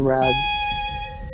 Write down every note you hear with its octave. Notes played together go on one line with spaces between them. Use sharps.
G#5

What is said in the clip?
rug.